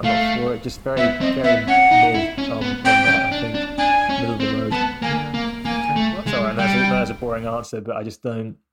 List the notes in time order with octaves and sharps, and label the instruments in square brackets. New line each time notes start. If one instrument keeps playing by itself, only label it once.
[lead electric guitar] A3 [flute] F5
[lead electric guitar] B3 [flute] E5
[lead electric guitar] C4 [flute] D#5
[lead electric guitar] B3 [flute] E5
[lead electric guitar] C#4 [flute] F#5
[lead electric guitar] D#4
E4
C#4
B3
[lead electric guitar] C4 [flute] G5
[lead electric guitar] C#4
D4
D4
[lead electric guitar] D4 [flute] G#5
[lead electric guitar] C#4
C4
[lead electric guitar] B3 [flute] A5
[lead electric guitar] A#3 [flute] G#5
[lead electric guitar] A#3
[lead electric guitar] A#3 [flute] G#5
[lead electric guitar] A3
G#3
[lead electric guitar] G3 [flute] G5